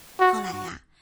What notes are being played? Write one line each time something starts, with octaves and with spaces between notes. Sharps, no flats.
F#4